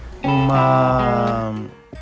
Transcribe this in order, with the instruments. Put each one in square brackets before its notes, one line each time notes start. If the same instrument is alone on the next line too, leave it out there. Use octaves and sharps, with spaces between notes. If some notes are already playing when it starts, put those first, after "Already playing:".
[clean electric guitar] C#4 A4 [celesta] G5 B5
[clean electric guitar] C2 G3 E4 [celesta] F#5 G5 B5
[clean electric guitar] G#3